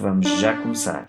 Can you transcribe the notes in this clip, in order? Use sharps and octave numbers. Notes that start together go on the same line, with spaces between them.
D4